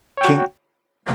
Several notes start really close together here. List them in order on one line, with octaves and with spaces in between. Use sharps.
C#5 G5 F#4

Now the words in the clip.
听。